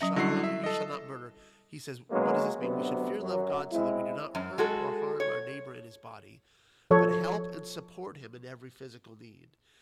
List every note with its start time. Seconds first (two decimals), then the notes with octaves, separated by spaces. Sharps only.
0.01 F#3 C#4 E5
0.16 D3 G3 C#4 E4 F#4 C7
0.44 E5
0.64 A4 D#5
2.11 F#3 G#3 A#3 B3 C#4
2.60 D2 C3 F#3 B3
3.20 F#2 F#3
3.72 G#3 C4 E4
4.35 F#2
4.58 G#3 F#4 A4
5.20 C#5
6.91 F3 A4 C#5